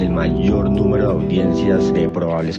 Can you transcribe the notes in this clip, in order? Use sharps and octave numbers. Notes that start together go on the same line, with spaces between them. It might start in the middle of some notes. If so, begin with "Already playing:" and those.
Already playing: C2
B2 G3
C2
B2 G3
G3
B3 E4 G4 B4
G3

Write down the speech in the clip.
el mayor número de audiencias de probables